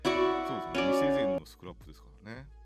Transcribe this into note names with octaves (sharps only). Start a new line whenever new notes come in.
E4 F#4 D5 C#6
C#4 F#4 D5